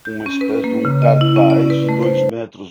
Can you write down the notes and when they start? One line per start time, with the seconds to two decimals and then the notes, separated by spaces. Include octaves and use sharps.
0.05 G6
0.26 C#4
0.41 B4
0.64 A#3
0.85 C#3
1.02 D#5
1.21 E4
1.36 C#4
1.50 D5
1.70 B4
1.89 A3
2.03 C5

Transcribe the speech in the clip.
uma espécie de um cartaz de dois metros